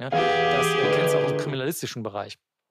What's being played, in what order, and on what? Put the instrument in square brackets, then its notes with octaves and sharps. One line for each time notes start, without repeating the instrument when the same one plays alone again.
[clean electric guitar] E2 B3 F5 [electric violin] G4 G#4
[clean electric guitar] D3 B4